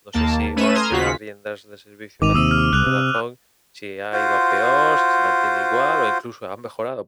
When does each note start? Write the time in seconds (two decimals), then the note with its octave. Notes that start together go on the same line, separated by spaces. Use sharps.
0.13 D#2 A#3 A5
0.56 A3 C#4 B4 D#7 E7
0.74 A#5 C6 D#6 F6 G#6
0.91 D#2 C#3 F4 F#4 F#5 B6
2.22 G#1 D#3 D6 D#7 F7
2.34 D#2 C3 D#6 E6 D#7
2.51 F6
2.73 C2 F#6 F7
2.86 C3
4.13 F4 F#4 C5